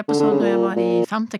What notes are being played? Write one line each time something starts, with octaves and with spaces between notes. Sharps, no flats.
D3
D3
C#3
A#2
A#2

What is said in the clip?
episode når jeg var i femte